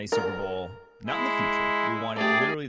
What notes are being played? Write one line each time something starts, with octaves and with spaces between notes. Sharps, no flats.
A#4
G#3 E4
A3 G4 G#4 D5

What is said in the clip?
a Super Bowl, not in the future. We want it literally